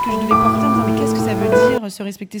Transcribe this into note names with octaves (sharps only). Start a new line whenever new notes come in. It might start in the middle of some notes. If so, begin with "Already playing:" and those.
Already playing: B5
A3
A2 D6
A3
A2
A3
A2
A3
B4